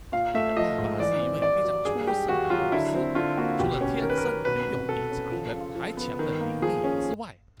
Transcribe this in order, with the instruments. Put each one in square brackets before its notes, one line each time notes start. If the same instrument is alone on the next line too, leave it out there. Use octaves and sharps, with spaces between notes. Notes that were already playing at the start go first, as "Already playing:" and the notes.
[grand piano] A#2 [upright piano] F5
[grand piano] A3 [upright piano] E5
[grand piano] F3 [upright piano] D#5
[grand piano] G#2
[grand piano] E3 [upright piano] D5
[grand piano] C4
[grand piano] D#2 [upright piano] D5
[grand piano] F#3
[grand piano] G2 [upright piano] G#4
[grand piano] G3 [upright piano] G4
[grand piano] D#2 [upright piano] F#4
[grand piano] F#3 [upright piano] F4
[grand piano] D3 [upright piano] E4
[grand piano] C4
[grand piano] D3 [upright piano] F4
[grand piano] A#3 [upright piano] F#4
[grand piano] B2 [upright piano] G4
[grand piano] C#4
[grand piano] D#3 [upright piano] A#4
[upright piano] B4
A#4
[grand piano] F#2
[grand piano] B2 [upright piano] B4
[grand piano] C2
[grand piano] B2 [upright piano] A4
[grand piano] C#4
F3
C#3
F3
B3
D#3
A#3
[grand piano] F3 [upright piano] G#4
[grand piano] C#4